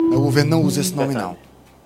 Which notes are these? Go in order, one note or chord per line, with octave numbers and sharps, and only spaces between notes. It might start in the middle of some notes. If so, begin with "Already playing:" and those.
Already playing: E4
B2
B2
F#3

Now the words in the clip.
o governo não usa esse nome, não.